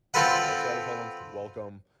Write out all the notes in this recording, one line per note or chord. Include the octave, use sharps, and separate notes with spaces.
C4 F4 A4 B4 F#5